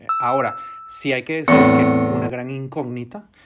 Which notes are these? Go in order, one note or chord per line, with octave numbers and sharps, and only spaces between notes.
E6
E2 A2 C4 C#6 C#7